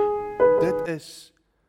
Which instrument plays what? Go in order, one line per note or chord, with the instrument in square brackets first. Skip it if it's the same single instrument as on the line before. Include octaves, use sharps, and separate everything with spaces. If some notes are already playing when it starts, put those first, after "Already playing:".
Already playing: [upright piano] G#4
B4
B4